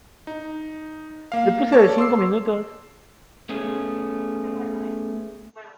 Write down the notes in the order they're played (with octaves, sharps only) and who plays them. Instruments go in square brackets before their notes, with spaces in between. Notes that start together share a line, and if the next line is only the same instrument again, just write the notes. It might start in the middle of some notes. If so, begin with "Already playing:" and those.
[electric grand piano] D#4
A#3 F5
A4 C#5 D5 A5
C6 D6 E6 C7
[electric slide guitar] A3 B3 C#4 G#4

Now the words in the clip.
Le puse de cinco minutos. Qué bueno es. Bueno,